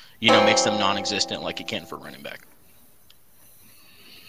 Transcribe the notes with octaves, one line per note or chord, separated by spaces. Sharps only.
E3 F#3 C4